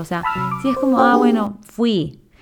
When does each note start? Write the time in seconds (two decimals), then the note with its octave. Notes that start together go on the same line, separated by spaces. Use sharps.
0.23 A5 B5 E6 F6
0.36 C3 F#3
0.51 D6
0.77 C5
0.97 C#4 F#4 A4 C5 G5
1.12 A#3 B3 D4 G4 G#4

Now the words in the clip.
O sea, si es como, ah, bueno, fui,